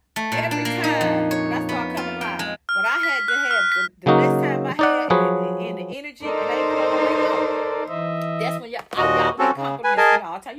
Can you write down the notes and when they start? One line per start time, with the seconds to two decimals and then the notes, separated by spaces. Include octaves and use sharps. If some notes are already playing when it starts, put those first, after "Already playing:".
0.16 A3
0.32 A#2
0.51 D4
0.65 A#3
0.84 D#4
1.01 F2
1.31 C#5
1.69 B3
1.97 F4
2.21 G5
2.39 G#3
2.69 F6
3.03 B6
3.28 F#6
3.51 F6
3.72 B6
4.06 C#3 F#3 A#3 D#4 F#4
4.79 D#4 D5 F#5
5.10 F3 F#3 G#4 B4 C#5
6.22 D#4 A4 A#4 C5 D5
7.89 E3 D#5 E5
8.98 D#2 A#2 F#4 D#5
9.39 C4 C#4 F#4 A4
9.57 C#3
9.84 B4 G#5
9.97 G#4 A#4 D#5 G#5 A5